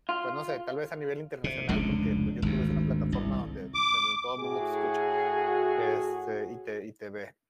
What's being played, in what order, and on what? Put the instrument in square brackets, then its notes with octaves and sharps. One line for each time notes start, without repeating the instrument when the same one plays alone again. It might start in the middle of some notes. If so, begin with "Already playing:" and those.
[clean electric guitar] F4
[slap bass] C3
F1 C#2 D3
G#1 D2
C2
[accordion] D6
[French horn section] A2 F#4 G#4